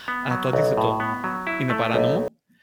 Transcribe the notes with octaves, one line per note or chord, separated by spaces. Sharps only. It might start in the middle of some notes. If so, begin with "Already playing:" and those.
B3
F#3
B1
A2
B3
F#3
E4
A3
B1